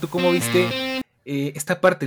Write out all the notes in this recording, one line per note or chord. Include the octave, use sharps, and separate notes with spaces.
C4
A#2
C4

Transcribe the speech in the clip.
¿Tú cómo viste eh, esta parte?